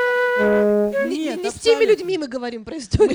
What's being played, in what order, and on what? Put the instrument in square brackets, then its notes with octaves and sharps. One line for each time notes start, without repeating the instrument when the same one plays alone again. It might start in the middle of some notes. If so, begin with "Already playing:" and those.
Already playing: [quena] B4
[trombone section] G#3
[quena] C#5